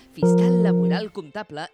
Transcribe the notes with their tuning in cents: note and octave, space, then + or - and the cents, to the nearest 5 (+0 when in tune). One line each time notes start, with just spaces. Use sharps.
F3 +20 A#4 +0